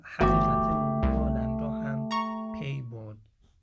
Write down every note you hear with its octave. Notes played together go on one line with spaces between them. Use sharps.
G1 E3 A3 F#4 G4
C2
A#5 C#6